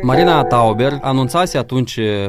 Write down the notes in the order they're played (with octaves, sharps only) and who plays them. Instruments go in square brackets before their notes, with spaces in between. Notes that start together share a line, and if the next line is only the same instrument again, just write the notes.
[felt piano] F4 A4 B4 F#5 G5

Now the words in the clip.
Marina Tauber anunțase atunci